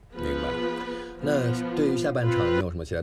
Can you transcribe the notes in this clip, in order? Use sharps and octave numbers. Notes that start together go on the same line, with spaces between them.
F3 B3 F4 G#4 B4
F3 B3 F4
C4 F4 B4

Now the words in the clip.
明白。那对于下半场你有什么期待？